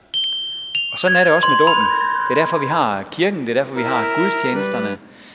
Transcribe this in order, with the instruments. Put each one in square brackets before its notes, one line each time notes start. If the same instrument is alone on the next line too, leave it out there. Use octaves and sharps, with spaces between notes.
[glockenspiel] G7
F7
G#6
C6
B5
[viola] E4 E5 [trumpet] A#4
[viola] G3 B4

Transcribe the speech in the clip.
Og sådan er det også med dåben. Det er derfor, vi har kirken, det er derfor, vi har gudstjenesterne.